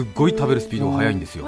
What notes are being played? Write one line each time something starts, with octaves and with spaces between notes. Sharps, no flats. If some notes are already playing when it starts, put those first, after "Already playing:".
A3
C#3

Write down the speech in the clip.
ごい食べるスピードが速いんですよ。